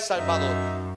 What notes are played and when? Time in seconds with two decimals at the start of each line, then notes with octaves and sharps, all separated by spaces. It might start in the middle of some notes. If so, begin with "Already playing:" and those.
0.18 F#2 D#4 E5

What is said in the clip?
Salvador.